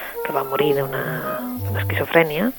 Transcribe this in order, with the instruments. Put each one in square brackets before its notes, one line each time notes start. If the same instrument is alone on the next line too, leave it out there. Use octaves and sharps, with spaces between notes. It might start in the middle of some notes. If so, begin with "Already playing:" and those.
[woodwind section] A#4
E6
G#4
C#3
D#3
D#5
B3
G2